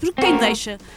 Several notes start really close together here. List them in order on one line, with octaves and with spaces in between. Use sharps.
C4 F#4 A#4 A#3 A3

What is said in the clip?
Porque quem deixa